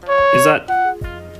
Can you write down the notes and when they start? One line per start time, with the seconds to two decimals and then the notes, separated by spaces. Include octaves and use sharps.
0.08 C#5
0.69 F#5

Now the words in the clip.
is that